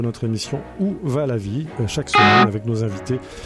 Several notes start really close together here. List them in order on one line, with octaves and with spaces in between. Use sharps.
G#4 F#4 G#3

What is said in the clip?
notre émission Où va la vie? Chaque semaine, avec nos invités,